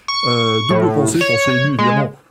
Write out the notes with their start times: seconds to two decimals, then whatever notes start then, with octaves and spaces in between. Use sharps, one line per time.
0.08 C#6
0.70 A2
1.21 C#5
1.79 G#3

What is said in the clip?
double pensée, pensée émue évidemment